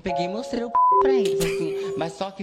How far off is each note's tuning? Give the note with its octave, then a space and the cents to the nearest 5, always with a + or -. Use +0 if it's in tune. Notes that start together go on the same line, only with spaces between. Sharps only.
C#5 +0 F5 +0 G#5 +35
G4 +0 C5 +0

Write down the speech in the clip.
peguei e mostrei o pra ele. Assim: mas só que